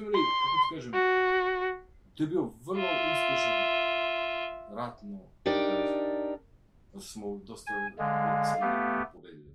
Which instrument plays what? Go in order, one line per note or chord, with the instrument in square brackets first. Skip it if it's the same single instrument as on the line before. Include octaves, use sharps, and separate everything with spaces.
[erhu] C6
F#4
[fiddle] F4 E5
[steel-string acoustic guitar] D4 D#4 G4 A#4 D5
[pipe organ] G#5
[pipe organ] D3 G#3 [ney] F5
[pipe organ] A3 B3 G4